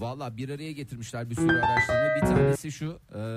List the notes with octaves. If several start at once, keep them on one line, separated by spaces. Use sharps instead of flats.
E3
G6
A5
B6
D#5
B1
C#3